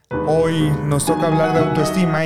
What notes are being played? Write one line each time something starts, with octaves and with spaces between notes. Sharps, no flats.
E1 D#2 D#3 G#3 B4
E1 D#2 D#3 G#3
D#2 D#3 F#3 G#5
G#5
G#5
F#5
D#2 D#3 F#3 E5
D#5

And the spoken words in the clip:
Hoy nos toca hablar de autoestima